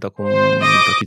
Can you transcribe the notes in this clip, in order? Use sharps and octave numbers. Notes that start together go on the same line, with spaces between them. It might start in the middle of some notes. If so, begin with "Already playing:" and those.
C5
D#5 D6